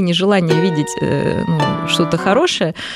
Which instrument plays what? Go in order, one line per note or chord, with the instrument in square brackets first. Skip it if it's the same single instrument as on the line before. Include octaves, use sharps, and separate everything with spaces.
[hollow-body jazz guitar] F#4 A#4 [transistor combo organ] A#5
[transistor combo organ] E3 D4 [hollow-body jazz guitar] D5 A5
[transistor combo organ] F#3 C4